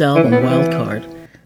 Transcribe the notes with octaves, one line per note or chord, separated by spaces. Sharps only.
E3
A2
B3
C3
E3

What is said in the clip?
album, Wild Card.